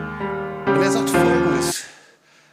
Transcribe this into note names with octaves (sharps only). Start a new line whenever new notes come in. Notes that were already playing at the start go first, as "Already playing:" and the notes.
Already playing: D#2 G#3
G3
C#3 G3 G4
D#2 F3 F4